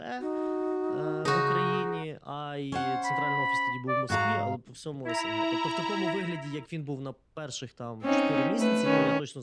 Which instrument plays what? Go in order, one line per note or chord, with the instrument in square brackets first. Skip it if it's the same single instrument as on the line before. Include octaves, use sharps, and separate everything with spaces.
[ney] D#4 [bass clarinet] F#4
[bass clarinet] C#3 [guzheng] D#4 F#4 [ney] G#4
[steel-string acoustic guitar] C#4 C5 F#5
[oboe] B5
D5
[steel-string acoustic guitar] G#2 F5 A#5 [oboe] F#4
[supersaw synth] E4 A#5
[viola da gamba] C4 C#4 D#4
A3 B4
D#3 C#4